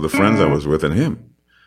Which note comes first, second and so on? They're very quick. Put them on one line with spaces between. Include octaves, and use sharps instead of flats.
C#4 D4 E4 C#3